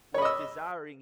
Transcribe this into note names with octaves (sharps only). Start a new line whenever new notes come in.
C#5 D#5 B5 E6